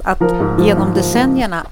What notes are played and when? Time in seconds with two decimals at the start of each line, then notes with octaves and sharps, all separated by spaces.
0.21 F3 A#4
0.40 G#2
0.58 F3
0.77 G#2
0.95 F3
1.13 G#2